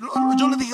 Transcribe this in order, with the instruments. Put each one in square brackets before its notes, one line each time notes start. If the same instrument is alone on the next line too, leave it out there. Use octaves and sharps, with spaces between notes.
[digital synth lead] C4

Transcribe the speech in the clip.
Yo le dije